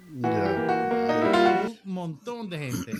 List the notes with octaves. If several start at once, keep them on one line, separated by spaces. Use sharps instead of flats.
E3 F#4
G4
A#3
F#4
A#3
D#4
G3 E4
F4
F#4